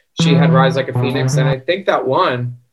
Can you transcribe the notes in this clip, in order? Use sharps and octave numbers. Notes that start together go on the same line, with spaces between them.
E3
B2
C3
D3